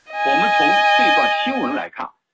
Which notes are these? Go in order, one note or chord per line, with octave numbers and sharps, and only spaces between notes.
D#5 G#5